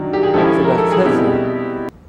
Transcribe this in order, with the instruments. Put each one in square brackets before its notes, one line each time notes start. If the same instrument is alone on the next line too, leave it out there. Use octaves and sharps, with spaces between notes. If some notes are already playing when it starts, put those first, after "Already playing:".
Already playing: [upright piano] D#3 F#3 A#3 D4
G4
G#4
F3 G#3 C#4 E4 A4
A#4
A4
G#4
B2 G3 C4 E4 G4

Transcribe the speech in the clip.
这个车子啊，